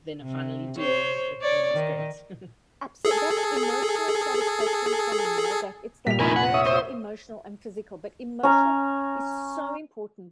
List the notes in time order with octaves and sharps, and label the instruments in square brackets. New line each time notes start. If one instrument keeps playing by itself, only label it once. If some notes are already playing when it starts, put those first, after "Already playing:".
[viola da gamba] C3
C5 C#5
C#5 D5
D#3
[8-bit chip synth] G#4 A4
[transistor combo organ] A#2 G3 [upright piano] B6 F7
[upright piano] F1 A#1 [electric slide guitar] D#4 E4 A#4 [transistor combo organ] G#5 B5
[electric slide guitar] F#5
[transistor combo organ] C#5 E5 D#6
[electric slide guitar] C5
[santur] C#4 A#5